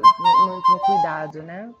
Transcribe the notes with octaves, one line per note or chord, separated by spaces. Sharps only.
C6
A#5
C6
C6
G5
G#5